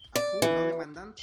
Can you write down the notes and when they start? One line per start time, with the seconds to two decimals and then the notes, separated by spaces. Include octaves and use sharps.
0.15 D5
0.42 E3